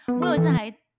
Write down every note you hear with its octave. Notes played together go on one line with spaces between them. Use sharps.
B3
A4
E3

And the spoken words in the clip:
我有一次还